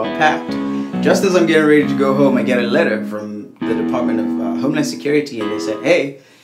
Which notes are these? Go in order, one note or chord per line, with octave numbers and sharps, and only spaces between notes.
B3 E4
G#3 C#4
F#3 B3
G#3
G#3 C#4
B3 E4
E4 G#4